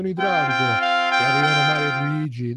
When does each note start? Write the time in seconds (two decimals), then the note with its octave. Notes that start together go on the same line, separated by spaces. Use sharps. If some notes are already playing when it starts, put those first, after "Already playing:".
0.18 C4 F4 G5
0.48 G5
0.80 F5
1.11 G5
1.42 G5
1.73 G5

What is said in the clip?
un idraulico e arrivano Mario e Luigi,